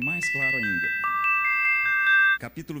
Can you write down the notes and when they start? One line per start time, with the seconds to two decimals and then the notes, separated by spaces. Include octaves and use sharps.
0.02 E7
0.23 B6
0.42 B6
0.63 G6
0.84 B6
1.04 D6
1.24 E7
1.45 C7
1.65 C7
1.86 G6
2.07 G6